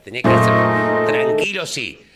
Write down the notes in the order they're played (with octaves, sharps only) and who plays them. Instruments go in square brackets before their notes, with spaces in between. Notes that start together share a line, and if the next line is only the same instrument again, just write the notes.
[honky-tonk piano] F#2 A#2 C5 [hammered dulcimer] G#3 A3 [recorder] D#4